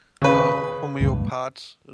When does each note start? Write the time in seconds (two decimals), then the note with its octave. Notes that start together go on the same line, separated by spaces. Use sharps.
0.22 C#3 B4
1.01 C#2 G2 A#2